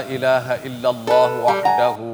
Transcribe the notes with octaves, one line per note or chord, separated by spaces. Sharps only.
A4 B4
G3
F#5 G#5 A#5